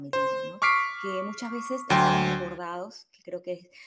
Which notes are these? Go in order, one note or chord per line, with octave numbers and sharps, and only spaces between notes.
C5
C#6 D6 F6 B6 C7 D7
D2 F#3 G5 C6